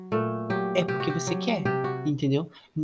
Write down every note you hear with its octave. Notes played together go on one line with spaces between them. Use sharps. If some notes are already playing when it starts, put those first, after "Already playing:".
Already playing: F#3
A#2 A3
F#3 G4
C3 G4
F#4
G4
F#3
C3 G4
F#4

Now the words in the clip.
É porque você quer, entendeu?